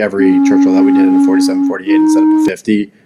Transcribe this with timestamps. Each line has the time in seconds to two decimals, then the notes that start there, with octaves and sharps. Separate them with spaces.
0.18 C#4
1.87 D#4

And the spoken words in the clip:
every Churchill that we did in a 47 48 instead of a 50,